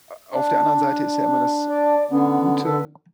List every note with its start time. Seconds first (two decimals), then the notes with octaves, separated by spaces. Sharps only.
0.33 D4
1.69 D5
2.11 D3 B3 C#4
2.64 D3 A4 B4